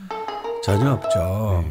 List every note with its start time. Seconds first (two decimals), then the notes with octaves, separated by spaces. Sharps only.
0.11 A4
0.28 G#4
0.44 A#4
0.68 A4
0.82 E3
1.04 E5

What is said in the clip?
전혀 없죠.